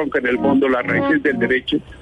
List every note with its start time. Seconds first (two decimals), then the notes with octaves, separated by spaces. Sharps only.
0.35 G#2 F#3 A#3 D#4
0.82 G#2 D#3 F#3 C#4
1.29 B2 F#3 A#3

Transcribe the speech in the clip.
aunque en el fondo las raíces del derecho